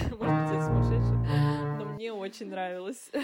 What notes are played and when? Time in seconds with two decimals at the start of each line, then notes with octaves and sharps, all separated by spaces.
0.21 D#3
0.66 A#1
1.29 D3